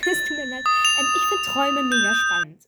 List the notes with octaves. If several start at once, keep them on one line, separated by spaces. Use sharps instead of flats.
A6
D#6
F7
G6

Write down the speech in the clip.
Es tut mir leid. Ähm, ich finde Träume mega spannend,